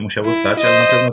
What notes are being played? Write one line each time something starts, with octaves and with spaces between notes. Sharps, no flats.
E4
C5 D#5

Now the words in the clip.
musiało stać, ale na pewno